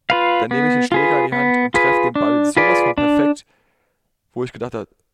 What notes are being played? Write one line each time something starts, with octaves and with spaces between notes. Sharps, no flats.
F4 B4 F5
B3
F4 G#4 B4
B3
F4 G#4 B4
D4
F4 G#4 B4 D5
D4